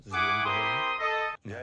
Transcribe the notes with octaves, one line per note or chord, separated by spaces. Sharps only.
E4 G#4 F#5 G#5 D6
C4 E4 G4 A#4 C6 D#6
A4 D#5